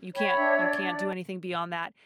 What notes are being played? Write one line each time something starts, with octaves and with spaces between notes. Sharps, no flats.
C#5 G5 B5
D4 E5 G5
D4 D5
D4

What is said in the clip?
You can't you can't do anything beyond that.